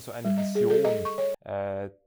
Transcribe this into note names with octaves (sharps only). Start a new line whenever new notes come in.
G3
D#5
G#4
A4
D#5
C#6
C#5